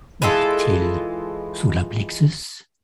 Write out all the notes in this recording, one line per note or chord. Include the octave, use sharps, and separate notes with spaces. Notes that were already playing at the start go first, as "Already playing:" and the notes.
E3 G#3 F4 A4